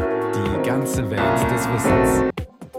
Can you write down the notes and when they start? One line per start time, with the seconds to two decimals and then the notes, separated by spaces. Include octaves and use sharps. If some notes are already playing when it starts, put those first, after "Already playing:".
Already playing: A2 A3 C#4 F#4 A#4
0.52 D#3 F#3 C4
1.17 C2 A#2 A3 C#4
1.84 D#3 A3 C4 F#4 A4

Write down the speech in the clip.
Die ganze Welt des Wissens.